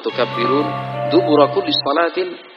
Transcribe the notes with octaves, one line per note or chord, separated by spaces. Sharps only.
C2 C#5 A5
D6
F5
D5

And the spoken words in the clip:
tukabbirun dubura kulli salatin